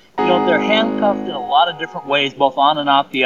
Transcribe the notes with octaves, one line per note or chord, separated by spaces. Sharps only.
G#1 G#4 F#5 A#5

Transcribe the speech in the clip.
you know they're handcuffed in a lot of different ways, both on and off the